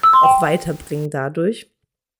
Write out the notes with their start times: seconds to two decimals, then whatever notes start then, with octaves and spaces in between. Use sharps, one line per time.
0.03 E6
0.13 C6
0.23 G5